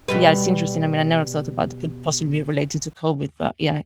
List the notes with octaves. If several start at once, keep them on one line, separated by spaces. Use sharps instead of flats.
B2 G3 B4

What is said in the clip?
yeah, it's interesting. I mean, I never thought about it could possibly be related to COVID, but yeah,